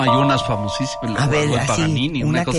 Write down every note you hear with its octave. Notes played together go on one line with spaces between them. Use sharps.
D5 E5 F5 A#5 B5 D6